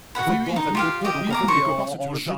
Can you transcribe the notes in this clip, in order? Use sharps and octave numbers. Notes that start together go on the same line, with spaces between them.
F#4 G#4 F#5 B5
D#4
F4 G4 F5
G4 D#5 G5 D6
F5 A#5 D6
C5 C#6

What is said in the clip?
En fait, oui, dans Red oui. Dead 2, donc Oui, en fait, quelque en- part, si tu en veux faire jeu